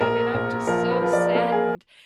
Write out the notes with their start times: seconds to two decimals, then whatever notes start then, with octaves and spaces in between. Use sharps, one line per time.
0.01 A#1 A#4
0.34 A#1
0.67 F3 A#4
0.91 B4
1.02 F3 B4
1.13 D5
1.35 A#3 A#4
1.52 G#4